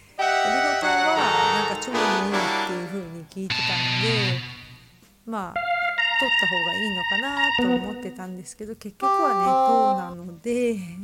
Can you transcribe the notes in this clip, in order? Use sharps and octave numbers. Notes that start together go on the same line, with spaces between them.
G4 D#5 E5 F#5
F#3 F#5
G#2 D#3 F#4 A4 A#5
A#2 A3 B3 D4 G#4
F#3 G3 A#3 D4 E4
B2 A5
F5
A#5
A#5
B3
G4
C4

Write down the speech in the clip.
オリゴ糖はなんか腸にいいっていう風に聞いてたのでまあ取った方がいいのかなと思ってたんですけど結局はね糖なので